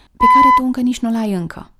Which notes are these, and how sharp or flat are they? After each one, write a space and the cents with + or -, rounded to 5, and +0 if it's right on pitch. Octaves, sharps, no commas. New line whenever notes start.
B5 +30